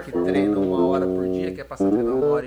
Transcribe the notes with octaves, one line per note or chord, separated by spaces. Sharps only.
F2
F#2
G2
G#2
G2
F#2
F2
F#2
G2
G#2
B2
A#2
C3
D3